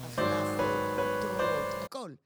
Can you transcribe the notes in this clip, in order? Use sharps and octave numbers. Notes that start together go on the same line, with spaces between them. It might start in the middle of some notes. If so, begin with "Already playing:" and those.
G#2 D#3 F#3 C5 D5
B4 C#5
B4 C#5
C5 D5